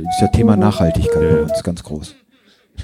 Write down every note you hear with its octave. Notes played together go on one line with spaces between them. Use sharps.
F#5
A#3
F#3
E5
A#4
E5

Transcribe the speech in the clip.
ist ja Thema Nachhaltigkeit Ja, bei uns ganz groß.